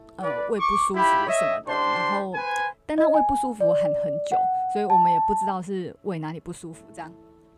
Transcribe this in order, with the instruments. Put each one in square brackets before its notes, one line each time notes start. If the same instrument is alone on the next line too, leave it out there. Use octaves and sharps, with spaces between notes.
[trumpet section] B4 D5
C#6 D6
E4 F4 G4 B5
C#5 D#5 E5
D4 G4 C5 A5 C6
B4 C5 G#5
[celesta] D#5
G#5
D5
F#5
A5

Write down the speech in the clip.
呃，胃不舒服什么的，然后，但他胃不舒服很很久，所以我们也不知道是胃哪里不舒服这样。